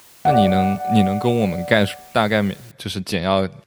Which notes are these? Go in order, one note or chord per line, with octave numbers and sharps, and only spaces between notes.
D5 F#5